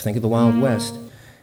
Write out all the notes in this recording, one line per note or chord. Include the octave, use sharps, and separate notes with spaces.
A#3